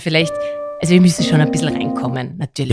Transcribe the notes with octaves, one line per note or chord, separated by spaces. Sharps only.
D5
A#3 C4 D#5
C4 F4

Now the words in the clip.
Vielleicht, also wir müssen schon ein bisschen reinkommen, natürlich.